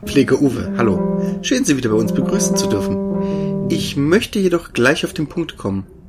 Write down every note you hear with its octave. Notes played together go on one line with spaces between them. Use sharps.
G#3
G3
G3
F3
G3
F3
G3
F3
G3
G3
G3
F3
G3
D#3
B2
G2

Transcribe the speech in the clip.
Pflege Uwe, hallo. Schön, Sie wieder bei uns begrüßen zu dürfen. Ich möchte jedoch gleich auf den Punkt kommen.